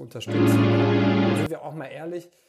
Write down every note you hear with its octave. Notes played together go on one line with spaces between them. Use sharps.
A2 G3 C#4 D4 F4 G#4